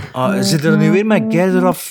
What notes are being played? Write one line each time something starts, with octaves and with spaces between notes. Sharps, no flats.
G3
G#3
A3
B3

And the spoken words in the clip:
Ah, zit er nu weer met Gerder of...